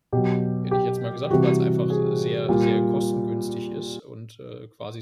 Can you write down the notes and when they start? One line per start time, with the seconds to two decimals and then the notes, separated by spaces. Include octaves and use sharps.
0.12 B2 F#3 G4
0.71 G4
1.30 C3 E3 G3 F#4
1.90 G#4
2.49 A#2 G3